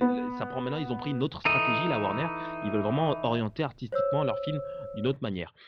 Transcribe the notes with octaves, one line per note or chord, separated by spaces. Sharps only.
B3
E3 D#4 A4 D#6
C5 C#5 E6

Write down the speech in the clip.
ça prend maintenant, ils ont pris une autre stratégie, la Warner. Ils veulent vraiment orienter artistiquement leur film d'une autre manière.